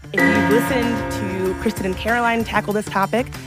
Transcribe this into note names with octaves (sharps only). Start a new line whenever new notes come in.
F#2 F3 B6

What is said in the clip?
If you've listened to Kristen and Caroline tackle this topic,